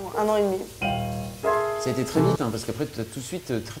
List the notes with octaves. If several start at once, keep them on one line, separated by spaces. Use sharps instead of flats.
A#4
D#1 F5 G5 D#7 F#7
G#4 A#4 E5 A5 C6 G#6
C3 E3 A4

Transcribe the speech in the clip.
un an et demi. Ça a été très vite, hein, parce qu'après, tu as tout de suite, euh, très